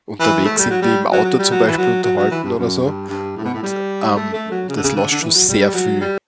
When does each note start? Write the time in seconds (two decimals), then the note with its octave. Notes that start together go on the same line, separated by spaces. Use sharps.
0.20 E3
0.45 A3
0.58 G3
0.70 F#3
0.82 G3
1.12 F#3
1.24 F#3
1.38 G3
1.51 F#3
1.67 E3
1.77 F#3
2.04 F#3
2.17 F#3
2.31 E3
2.44 G2
2.57 F#2
2.84 G2
3.09 G2
3.37 A2
3.44 B2
3.54 A2
3.63 G3
4.16 A3
4.33 A3
4.51 F#3
4.68 C#3
4.77 D3
4.83 C#3
4.96 D3
5.11 D3
5.22 E3
5.35 F#3
5.48 G3
5.61 G3
5.74 F#3
6.01 G3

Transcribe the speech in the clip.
unterwegs irgendwie im Auto zum Beispiel unterhalten oder so. Und ähm, das lässt schon sehr viel,